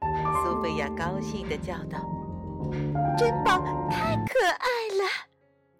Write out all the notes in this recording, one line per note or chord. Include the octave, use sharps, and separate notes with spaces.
D#2 A5
D#3
D6
D#2 C6
A3
D#2
D#3
D#2
A3
G3
F2
F1
D#3
G3 A#5
F2
F1
D#3
D2
D3
D2 F5
F3 G5
A5
D2 A#5
D3
C6
D2
A#5
F3
A#1 A5
A2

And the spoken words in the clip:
苏菲亚高兴的叫道：“珍宝太可爱了，